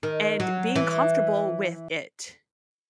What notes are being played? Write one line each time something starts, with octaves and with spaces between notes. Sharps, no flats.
D#3
F#3
E3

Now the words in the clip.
and being comfortable with it.